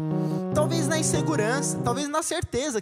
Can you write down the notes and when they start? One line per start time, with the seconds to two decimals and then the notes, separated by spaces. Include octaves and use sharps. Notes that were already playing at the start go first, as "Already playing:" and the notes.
Already playing: D#3
0.11 F#3
0.31 F#3
0.52 C3
0.72 F#3
0.94 C3
1.14 D#3 A#4
1.35 D#3
1.56 F#3
1.77 C3